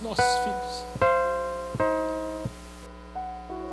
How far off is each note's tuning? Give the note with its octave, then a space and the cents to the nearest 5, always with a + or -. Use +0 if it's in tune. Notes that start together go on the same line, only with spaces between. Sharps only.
B4 +0 F#5 +0
C5 +0 F5 -30
D#4 +30 C5 +15